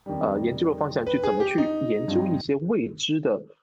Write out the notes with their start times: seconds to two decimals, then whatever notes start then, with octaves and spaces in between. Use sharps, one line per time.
0.06 F2 D#3 G3
1.07 B4
1.23 G#4
1.40 G4
1.58 D#4
2.08 G2 F3 C4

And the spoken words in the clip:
呃，研究的方向去怎么去研究一些未知的